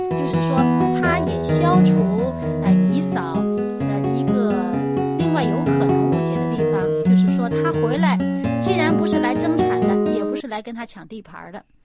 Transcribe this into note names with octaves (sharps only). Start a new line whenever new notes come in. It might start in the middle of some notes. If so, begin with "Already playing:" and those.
Already playing: F#4
E3
E3
B3
F#4
E2
E2
D#3
F#3
E2
E2
D#3
F#3
C#3
F#4
G#3
B3
C#3
F#4
G#3
B3
C#3
F#4
E3
B3
C#3
F#4
E3
B3
D#3
D#3
F#3
C#4
D#3
D#3
F#3
C#4
A#2
F#4
G#3
D#4
A#2
F#4
G#3
D#4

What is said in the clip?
就是说他也消除啊、呃、以嫂的一个。另外有可能误解的地方，就是说他回来，既然不是来争产的，也不是来跟他抢地盘的，